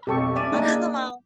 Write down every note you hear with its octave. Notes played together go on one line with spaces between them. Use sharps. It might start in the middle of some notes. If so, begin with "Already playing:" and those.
B1 F2 G4 A4 C#6
C#4 D5 E5 D#7
A#3 D4 D#4 G#4 D5 D#5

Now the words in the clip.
啊，真的吗？